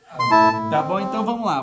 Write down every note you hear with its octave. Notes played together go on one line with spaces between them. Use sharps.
C6
E4 A5
E4
C4
C4